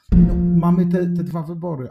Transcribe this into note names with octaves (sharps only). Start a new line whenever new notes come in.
F3